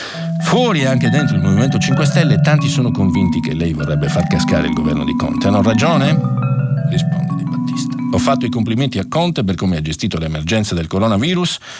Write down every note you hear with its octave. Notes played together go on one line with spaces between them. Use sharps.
E3
F#3
A#3
E3
F#3
D3
D3
D3
F#3
F#3
F#3
C#3
D3
E3
D3
C#4
B3
B3
A#3
D3
E3
F#3
G3
B3
C#4
A#3
C#4
B3
C#4
C#4
B3
A#3
F#3
G3
F#3
C#3
B2
B2
B2
C#3
D3
E3
F#3
F#3
C#4
B3
C#4
C#4
B3
B3